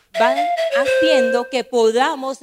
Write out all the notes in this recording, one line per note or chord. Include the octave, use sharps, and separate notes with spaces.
E5
F5
E5
C#5
C5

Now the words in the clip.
van haciendo que podamos